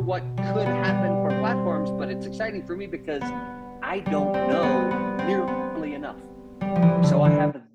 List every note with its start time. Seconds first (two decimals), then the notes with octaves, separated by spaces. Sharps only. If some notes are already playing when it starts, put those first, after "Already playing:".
Already playing: B2
0.37 G3
0.66 B3
0.87 G3
1.30 C4
3.21 B3
4.06 G3
4.34 C4
4.52 C4
4.63 B3
4.91 B3
5.19 C4
5.47 B3
6.61 G3
6.76 F3
6.82 E3
7.03 D3
7.25 E3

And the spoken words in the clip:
what could happen for platforms, but it's exciting for me because I don't know nearly enough. So I have